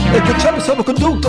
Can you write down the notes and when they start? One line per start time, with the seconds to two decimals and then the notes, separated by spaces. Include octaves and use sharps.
0.05 F3
0.15 E4
0.25 D#4